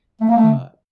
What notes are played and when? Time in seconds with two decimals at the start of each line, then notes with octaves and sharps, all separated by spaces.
0.21 A3
0.29 A#3
0.37 A3